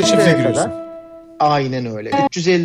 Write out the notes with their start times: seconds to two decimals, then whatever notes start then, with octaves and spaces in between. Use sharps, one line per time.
0.02 E4
2.12 C#4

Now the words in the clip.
350 şifre liraya giriyorsun. kadar aynen öyle. 350